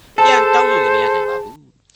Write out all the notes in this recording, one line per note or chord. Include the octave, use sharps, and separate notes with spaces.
G#4 A4 C5 A5